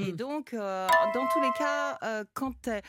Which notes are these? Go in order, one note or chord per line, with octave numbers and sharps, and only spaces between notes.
E5 B5 C6 A6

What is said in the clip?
et Mm. donc, dans tous les cas, quand,